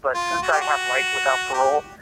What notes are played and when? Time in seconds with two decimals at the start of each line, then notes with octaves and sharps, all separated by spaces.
0.15 F4
0.42 F#4
0.52 G4
0.61 F#4
1.54 G4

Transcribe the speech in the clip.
But since I have life without parole,